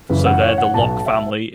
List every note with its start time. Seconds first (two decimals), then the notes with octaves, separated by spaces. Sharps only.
0.09 F#1 F#2 C#3 E3 B4
0.25 F#5
0.41 C#5
0.58 F#5
0.74 B1 B2 A5
1.06 E5